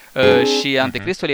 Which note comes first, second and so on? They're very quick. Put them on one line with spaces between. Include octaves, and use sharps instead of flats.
G#4 D4 C4